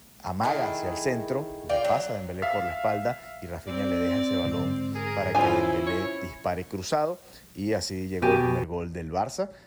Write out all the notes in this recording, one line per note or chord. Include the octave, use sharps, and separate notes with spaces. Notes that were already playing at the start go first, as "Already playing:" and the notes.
D#3 A3 E4 G#4
F4 D5 G5
F#3
E5 F5
C4 D5
G#2 D3 G#3 C4
G#4 A#4
C#4 E4 F4 C5 G#5
C#5
B2 G4 G#5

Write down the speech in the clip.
amaga hacia el centro, le pasa a Dembélé por la espalda y Rafinha le deja ese balón para que Dembélé dispare cruzado y así llegó el primer gol del Barça.